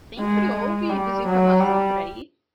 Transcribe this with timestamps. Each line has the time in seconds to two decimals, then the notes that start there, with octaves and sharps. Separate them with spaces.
0.19 G#3
0.54 G#3
0.89 G3
1.25 F#3
1.60 G3